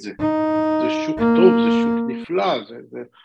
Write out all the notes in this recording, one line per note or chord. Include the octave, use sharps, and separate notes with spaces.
D#4
A#3